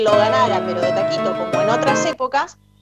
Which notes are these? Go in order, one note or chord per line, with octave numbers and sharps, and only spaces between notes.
D#5
A2 E5
A3
F#3
A2
D#3 E5
D#3
A3
A3
D#3 D#5
D#3
A3 C5